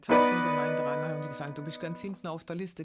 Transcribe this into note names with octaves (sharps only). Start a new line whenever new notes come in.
B3 D#4 B4 D5 D#5